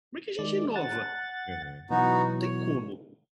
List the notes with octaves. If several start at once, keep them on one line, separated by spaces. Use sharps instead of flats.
D#3 G#3 D5
F#5 A6
B2 E3 F#3 B3 D#4 F#4
C#5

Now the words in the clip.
Como é que a gente inova? Uhum. Não tem como.